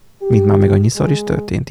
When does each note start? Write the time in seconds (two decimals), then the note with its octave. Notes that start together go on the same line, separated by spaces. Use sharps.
0.22 G4
0.96 G#3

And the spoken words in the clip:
Mint már meg annyiszor is történt